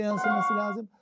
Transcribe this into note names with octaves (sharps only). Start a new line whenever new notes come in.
C6
F#5
F5
C#6